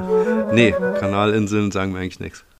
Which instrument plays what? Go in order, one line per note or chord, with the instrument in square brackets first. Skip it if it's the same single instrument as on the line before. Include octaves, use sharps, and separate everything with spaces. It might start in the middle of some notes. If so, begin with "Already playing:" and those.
Already playing: [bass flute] F#3
[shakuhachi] A4
[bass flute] A3 [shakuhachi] B4
[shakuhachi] C#5
[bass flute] G#3
[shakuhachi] C#5
[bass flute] G#3
[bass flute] F#3 [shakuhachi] D5
[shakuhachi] C#5
[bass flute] F#3 [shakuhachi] B4
[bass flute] G#3 [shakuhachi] D5
[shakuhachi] D5